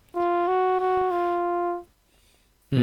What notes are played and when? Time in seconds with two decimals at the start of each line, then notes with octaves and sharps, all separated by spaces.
0.15 F4
0.48 F#4
0.80 F#4
1.11 F4